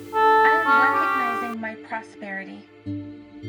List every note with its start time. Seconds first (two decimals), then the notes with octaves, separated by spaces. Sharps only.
0.14 A4
0.66 C#4
0.93 G4